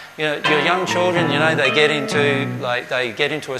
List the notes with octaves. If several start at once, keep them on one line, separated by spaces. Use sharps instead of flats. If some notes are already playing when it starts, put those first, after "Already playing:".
F#3 D4 F4 G4 B4 C5
A2 A#4
B2 D3 E3
A3 D#5
B2 F#3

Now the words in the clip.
you know, your young children, you know, they get into like they get into a